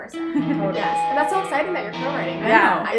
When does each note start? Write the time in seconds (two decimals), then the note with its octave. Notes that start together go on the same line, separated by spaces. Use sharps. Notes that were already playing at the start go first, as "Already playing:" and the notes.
0.14 E4
0.38 E3 D#4
0.74 B4 D#5 G#5
1.34 F3
1.93 E2 E4 A#4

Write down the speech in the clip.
person. Totally. Yes, and that's so exciting that you're co-writing. Yeah, know.